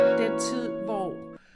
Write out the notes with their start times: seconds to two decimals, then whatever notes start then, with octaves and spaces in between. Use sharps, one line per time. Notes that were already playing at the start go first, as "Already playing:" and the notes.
Already playing: E3 A#3 C#4 F#4 C#5